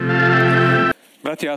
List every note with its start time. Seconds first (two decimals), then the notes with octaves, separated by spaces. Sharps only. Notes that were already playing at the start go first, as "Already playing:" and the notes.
Already playing: C3 F3 A3
0.09 F5 A5
0.32 E5 G5